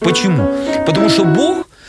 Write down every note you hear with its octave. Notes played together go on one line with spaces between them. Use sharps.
A3
B3
C#4
D#4
D#4
E4
F#4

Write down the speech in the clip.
Почему? Потому что Бог–